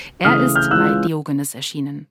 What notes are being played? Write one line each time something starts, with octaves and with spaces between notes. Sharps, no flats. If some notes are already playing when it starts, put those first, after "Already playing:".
C#3 E3 A3 D#6 F6
F6 G6
E3 G#3 C#4 F4 E6 F#6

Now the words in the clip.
Er ist bei Diogenes erschienen.